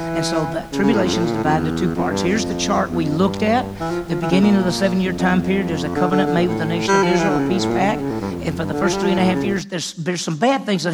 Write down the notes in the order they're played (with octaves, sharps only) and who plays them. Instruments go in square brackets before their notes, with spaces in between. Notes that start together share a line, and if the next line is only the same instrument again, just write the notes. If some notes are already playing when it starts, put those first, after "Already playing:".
Already playing: [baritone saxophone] E3
C#3
C#3
A2
F2
A2
A#2
A2
F2
E2
F2
G2
F2
E2
F2
G2
E3
F3
F3
E3
C#3
A#2
F2
F2
E2
F2
D3
D3
D3
A#2
A2
G3
F3
E3
D3
C#3
A#2
A2
A#2
C#3
D3
C#3
A2
G2
F2
E2
F2
G2
D3
F3
G3
F3
A2
C#3
A#2